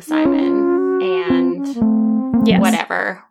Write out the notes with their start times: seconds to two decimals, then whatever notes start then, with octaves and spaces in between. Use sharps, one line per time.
0.08 D#4
0.25 C#4 F4
0.34 D#4
0.41 F4
0.78 F#4
1.25 F#4
1.29 C4 F4
1.56 C#4
1.74 A#3
1.82 A3 C4
2.34 A#3
2.42 A3
2.50 F#3
2.58 A3